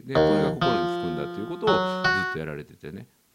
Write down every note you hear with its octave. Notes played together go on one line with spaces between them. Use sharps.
D#2
F3
F#3
F#4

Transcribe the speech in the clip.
でこれが心に効くんだっていうことをずっとやられててね。